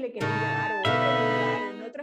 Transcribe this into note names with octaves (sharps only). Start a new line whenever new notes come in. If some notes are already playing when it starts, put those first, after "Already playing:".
A2 C#3 A#3 D#4 A5
B2 D3 B3 D#4 E5 F5 B5